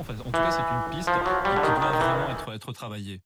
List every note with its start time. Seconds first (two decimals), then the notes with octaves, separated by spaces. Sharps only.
0.34 E3
1.07 F3
1.26 F#3
1.45 G3
1.56 D3
1.63 D#3
1.82 D#3
1.93 D#3
2.01 E3